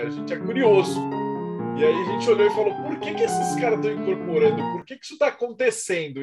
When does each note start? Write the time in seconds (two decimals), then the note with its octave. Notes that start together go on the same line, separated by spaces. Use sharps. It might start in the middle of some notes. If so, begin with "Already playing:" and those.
Already playing: D3
0.17 A3
0.41 F#3
0.64 C#3 A5
0.80 G#5
0.88 C#3
0.96 A5
1.11 G#3 A#5
1.35 F3
1.59 A#2
1.83 G3 C6
1.95 B5
2.06 A#2 A#5
2.30 G3
2.38 A#5
2.47 A5
2.54 C3 G#5
2.70 G5
2.78 C3
2.85 G#5
3.01 G#3 G#5
3.15 G5
3.25 F3 F#5
3.41 G5
3.49 D3
3.72 D3
3.96 A3
4.20 F3
4.44 A#2 G#5
4.59 A#5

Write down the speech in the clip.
A gente é curioso. E aí a gente olhou e falou, por que, que esses caras estão incorporando? Por que, que isso está acontecendo?